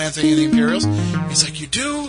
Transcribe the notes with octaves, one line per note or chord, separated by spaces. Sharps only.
D#4
D#4
A#3
D#4
G#2
F3
D#3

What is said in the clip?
Anthony and the Imperials. And he's like, you do?